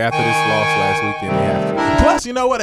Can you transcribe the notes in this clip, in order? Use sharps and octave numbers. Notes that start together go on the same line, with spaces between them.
D#3 G5 G#5 C#6
C3 D#3 G3 A3 C4
D4 E4 A#4